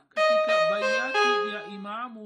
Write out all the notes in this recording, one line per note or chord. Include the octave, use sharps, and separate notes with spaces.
D#5
D#5
C5
G#4